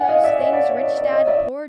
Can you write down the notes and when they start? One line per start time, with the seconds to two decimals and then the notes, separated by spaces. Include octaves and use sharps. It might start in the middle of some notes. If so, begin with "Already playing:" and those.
Already playing: F#5 G#5
0.09 D#5 F5
0.24 D5 E5
0.38 C#5 D#5
0.53 D5
0.69 C#5
0.83 D5
0.98 D5
1.12 C#5 D#5
1.27 D5 E5